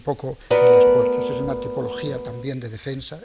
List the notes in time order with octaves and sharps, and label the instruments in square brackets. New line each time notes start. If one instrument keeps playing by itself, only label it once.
[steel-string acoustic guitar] A3 B3 F#4 A#4 B4 D5